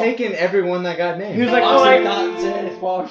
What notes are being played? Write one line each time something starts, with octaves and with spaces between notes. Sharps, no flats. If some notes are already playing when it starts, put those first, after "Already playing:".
A3 F4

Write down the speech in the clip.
taking everyone that got named. He was like, oh, I, Oxycontin, Xanax bars.